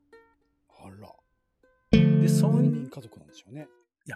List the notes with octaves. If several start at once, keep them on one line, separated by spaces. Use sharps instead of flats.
D3 F3 A3